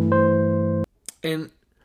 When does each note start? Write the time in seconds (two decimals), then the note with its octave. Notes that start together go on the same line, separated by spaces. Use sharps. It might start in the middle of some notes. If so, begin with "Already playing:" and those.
Already playing: G2 E3 A3
0.12 C5